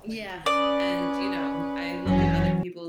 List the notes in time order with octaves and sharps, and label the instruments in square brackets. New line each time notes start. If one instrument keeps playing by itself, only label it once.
[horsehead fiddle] C#4 B4 [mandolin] D5 [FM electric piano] D#6
[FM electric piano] G1 F#2 [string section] E3 F#3 C#4